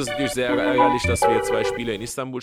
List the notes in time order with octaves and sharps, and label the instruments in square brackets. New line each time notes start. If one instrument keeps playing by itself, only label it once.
[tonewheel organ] D5 F#5
D4 B4
[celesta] G#5 B5 D7
[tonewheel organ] F2 D5 [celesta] D7
[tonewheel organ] G4 B4 [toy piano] A#4 G#5 [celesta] C#5